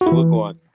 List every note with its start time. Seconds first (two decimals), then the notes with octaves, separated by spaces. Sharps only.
0.01 F#4
0.06 E4
0.12 E3